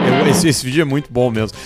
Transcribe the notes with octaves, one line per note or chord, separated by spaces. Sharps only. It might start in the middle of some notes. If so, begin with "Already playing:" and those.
Already playing: G2 D3 F3 G#3
F5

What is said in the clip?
Eu- esse, esse vídeo é muito bom mesmo.